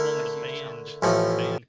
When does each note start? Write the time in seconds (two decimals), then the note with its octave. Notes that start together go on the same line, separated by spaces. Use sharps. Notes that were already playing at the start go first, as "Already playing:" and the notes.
Already playing: D3 A3 E4 A#4
1.02 A1 A2 F3 A3